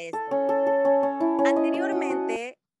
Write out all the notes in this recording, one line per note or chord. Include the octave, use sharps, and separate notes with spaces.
A4
C#4
A4
A4
C#4
C#4
E4
C#4
D#5
D#5
F#4
F#4